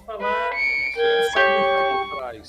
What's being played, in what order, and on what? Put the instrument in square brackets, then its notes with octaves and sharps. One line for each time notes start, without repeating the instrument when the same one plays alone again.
[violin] B4
C#7 D7
[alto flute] A#4 [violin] G5 G#6
[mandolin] G4 [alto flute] C#5 [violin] C#6